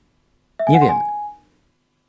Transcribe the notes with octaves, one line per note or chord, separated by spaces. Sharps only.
E5
G#5
F#5
C6
G#5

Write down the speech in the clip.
Nie wiemy.